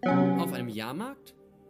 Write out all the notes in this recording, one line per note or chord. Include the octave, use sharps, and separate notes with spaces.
C3 F#3 B3 C#4